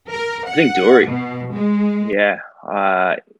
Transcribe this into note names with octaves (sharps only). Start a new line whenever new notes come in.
A#4
F#5
B2
G#3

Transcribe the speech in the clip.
I think Doorey. Yeah, uh,